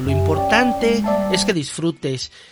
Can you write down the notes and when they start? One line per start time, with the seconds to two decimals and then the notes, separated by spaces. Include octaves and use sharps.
0.06 F#2 G4 E5 G#5
0.34 C#4 C#5 D5 G5
0.79 G#3
1.04 G3 A#3 C5 D5 E5 A5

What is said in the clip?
Lo importante es que disfrutes